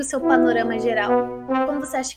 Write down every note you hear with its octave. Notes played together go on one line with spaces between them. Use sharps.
B2 B3 E4
B3
C4